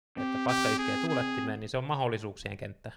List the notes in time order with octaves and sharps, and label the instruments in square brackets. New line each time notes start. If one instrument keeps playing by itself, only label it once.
[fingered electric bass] C4 [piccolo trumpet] G4
[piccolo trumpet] G4
G#4
G#4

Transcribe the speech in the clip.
että paska iskee tuulettimeen, niin se on mahdollisuuksien kenttä.